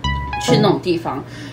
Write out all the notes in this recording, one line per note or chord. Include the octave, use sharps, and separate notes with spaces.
C#2 B5
G#5
C#3 E3 B3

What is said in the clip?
去那种地方